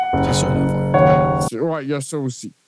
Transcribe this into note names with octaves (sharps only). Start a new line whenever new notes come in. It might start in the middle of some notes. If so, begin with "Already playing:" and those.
Already playing: F#5
F#1
F#1
D#2 C#5 F#5